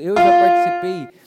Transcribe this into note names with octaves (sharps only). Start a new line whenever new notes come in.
F4